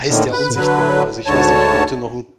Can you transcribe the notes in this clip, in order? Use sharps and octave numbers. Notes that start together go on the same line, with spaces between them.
A2 D3 D#3
B4
D3 F#3 B4
D2 G#2 D3 C#5 A5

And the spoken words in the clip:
heißt der Unsichtbare. Also ich weiß nicht, ob du noch einen